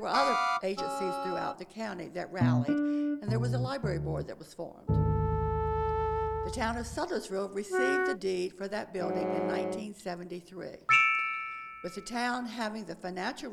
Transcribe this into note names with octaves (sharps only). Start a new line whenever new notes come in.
F5 F#5 B5 D6 D#6 F6
C#4 E6
B2
D4
B1
D2
G#1 D2 A4
F#4
G#2 F#3
E6 A6 C#7 D7 E7 F7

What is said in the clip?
were other agencies throughout the county that rallied, and there was a library board that was formed. The town of Sudlersville received the deed for that building in 1973. With the town having the financial